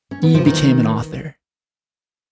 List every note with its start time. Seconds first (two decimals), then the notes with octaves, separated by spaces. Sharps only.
0.11 C#4
0.23 B3
0.34 F3
0.46 D#3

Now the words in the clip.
he became an author.